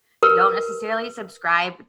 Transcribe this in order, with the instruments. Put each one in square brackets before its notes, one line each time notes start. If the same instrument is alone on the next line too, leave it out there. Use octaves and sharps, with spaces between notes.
[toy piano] A#4 B4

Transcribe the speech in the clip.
don't necessarily subscribe